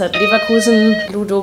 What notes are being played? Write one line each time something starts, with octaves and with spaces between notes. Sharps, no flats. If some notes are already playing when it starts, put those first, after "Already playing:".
D#5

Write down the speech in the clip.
hat Leverkusen, Ludo